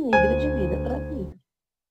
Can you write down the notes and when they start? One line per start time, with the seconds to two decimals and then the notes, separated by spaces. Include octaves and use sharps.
0.13 D2 C5 G#5